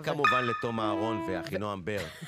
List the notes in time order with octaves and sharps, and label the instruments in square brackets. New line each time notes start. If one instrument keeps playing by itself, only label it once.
[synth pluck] D#6 A6
[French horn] E4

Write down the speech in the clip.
וכמובן לתום אהרון ואחינועם בר.